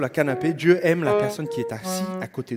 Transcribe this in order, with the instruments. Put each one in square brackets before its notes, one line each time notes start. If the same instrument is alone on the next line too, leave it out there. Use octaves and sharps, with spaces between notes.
[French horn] F#4
[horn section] G#3 [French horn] G#4
[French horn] A#4
[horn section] F#3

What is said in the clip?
le canapé, Dieu aime la personne qui est assise à côté